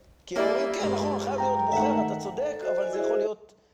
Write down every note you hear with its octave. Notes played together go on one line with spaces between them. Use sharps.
G3 A#3 E4 D5
C#2 G2
G5 A#5
D#3 A3 E5 F#5
A4
F#4 C5 D#5 E5
D5 G#5
E4 F#4 G#4 C5 D#5 E5